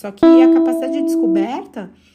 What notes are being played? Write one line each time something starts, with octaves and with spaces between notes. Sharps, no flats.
E4